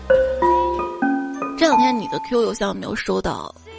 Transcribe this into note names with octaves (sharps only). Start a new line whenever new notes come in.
C5
F4
A4
C#4
A4
A5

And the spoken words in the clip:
这两天你的 Q 邮箱有没有收到